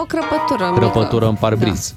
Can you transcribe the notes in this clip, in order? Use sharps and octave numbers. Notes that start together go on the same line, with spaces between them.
G#3 D#4 A#4 A#5 D6
B5 D#6
A#5 D6
F#5
B3 D4 F5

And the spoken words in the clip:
o crăpătură Crăpătură mică. în parbriz.